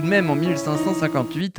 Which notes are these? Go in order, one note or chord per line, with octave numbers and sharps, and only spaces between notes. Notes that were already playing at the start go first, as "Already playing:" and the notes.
Already playing: C#3 E3 E4
C#3 E4
C#3 C#4
E3 D#4